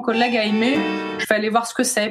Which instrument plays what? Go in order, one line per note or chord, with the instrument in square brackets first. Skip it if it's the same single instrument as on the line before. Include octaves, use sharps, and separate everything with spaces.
[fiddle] G5 A5
F#4 A4
[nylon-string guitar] G3 A#3 D#4